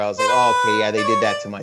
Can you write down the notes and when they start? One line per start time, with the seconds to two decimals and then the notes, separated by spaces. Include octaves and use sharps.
0.18 C5
0.28 B4
0.97 D5
1.04 C#5
1.22 D5